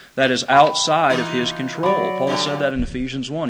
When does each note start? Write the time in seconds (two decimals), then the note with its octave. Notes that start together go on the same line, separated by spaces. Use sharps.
0.48 G5 B5
1.10 E3 D#4 F4
1.83 F#3 D5 B5 D6
2.27 G2 D3